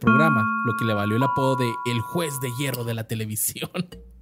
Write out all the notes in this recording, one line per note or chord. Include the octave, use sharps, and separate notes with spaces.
A3 C#6 F6 D#7
B5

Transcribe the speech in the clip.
programa, lo que le valió el apodo de el juez de hierro de la televisión.